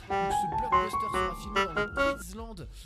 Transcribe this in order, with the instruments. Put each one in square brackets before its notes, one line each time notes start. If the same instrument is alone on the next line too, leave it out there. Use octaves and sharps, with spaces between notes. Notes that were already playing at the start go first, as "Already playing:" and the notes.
[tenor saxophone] G3 [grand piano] G5
[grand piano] G#5
A5
[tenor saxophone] F#3 [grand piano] C6
[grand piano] C#6
[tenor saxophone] F#3 [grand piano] D6
[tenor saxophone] G3 [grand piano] E6
[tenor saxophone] G#3 [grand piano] F6
[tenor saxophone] C#4 [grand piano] F6